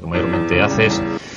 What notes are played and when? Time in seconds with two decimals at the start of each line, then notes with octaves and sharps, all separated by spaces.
0.14 E2
0.33 E2
0.52 C#3
0.71 G3
0.90 E2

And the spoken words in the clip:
que mayormente haces.